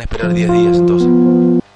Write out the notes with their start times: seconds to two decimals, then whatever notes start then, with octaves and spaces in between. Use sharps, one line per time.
0.23 F3
0.49 F4
0.74 F3
1.01 B3
1.26 F3